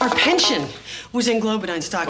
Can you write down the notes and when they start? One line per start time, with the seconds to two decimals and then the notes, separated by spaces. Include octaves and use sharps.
0.01 E4
0.12 E3
0.22 G#3
0.33 B3
0.44 G#3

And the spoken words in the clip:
our pension was in Globodyne stock.